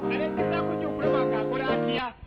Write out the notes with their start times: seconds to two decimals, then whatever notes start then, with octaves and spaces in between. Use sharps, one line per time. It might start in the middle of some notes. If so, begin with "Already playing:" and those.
Already playing: C2 C3 G3 A#3 D#4
0.37 G#2 D#3 G#3 C4
1.02 D3 G#3 C4 F4 C5
1.68 D#3 A#3 F4 A#4 D5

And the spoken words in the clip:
alegezaako gy okulaba nga akola atya